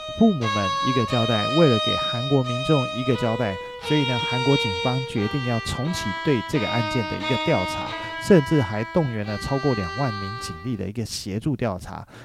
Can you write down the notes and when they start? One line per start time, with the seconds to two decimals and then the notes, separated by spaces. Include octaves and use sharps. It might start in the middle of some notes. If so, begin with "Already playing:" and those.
Already playing: D#5
0.41 C#5
1.09 D#5
2.45 D#5
3.13 B4
3.81 A#4
5.16 G4
5.85 E4
6.52 D#4
7.20 D#4
7.88 E4
9.24 G4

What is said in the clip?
父母们一个交代，为了给韩国民众一个交代，所以呢，韩国警方决定要重启对这个案件的一个调查，甚至还动员了超过两万名警力的一个协助调查，